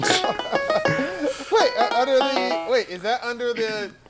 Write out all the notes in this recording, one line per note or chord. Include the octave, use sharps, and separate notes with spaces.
G#4
F#4
G#4
B4
C#5
D#5
C#5
B4
G#4
A#4
C#4
F#3
E3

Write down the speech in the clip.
wait, uh, under the wait, is that under the